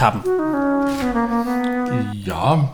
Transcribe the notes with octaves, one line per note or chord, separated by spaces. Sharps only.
F#4
D#4
C#4
B3
A#3
A#3
B3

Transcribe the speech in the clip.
haben. Ja,